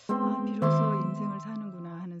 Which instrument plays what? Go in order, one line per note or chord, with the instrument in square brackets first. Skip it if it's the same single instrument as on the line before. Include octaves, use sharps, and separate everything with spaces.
[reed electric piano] G#3 B3 [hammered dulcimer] C4 C5 G5
[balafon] D#3 [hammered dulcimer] E5 C6 D6